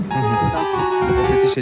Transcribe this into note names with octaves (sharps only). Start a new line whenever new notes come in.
G#5 A#5
G#4
G#5 A#5
G4 A5 B5
F#4
G#5 A#5
F#4 G#5
F5 G5
F#4
A5
G4 F#5 G#5